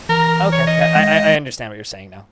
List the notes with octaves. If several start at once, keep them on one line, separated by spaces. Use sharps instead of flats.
E3 A#4
C#5
D#5
D#5
G#3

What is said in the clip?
Okay, yeah, I I- understand what you're saying now.